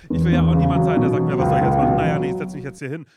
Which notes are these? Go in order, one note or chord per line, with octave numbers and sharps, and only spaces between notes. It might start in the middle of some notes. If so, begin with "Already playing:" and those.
E2
E2
C#3
F#3
B2
F#3
C#2
C#2
B2
F#3